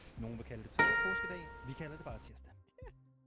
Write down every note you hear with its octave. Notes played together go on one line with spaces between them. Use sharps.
A#4